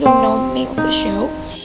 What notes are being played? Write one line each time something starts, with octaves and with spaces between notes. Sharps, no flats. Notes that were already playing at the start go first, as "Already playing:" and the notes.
C4
D#4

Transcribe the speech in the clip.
don't know the name of the show.